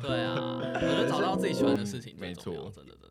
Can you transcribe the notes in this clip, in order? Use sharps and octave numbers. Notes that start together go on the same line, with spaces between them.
B2 B3 E4 C5
E5
E3 C4 E4 B4 C5 D#5
F#3 A#4
C#4 D#4 F4 G#4 B4 C5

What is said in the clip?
对啊， 我觉得找到自己喜欢的事情、嗯，没错，真的真的。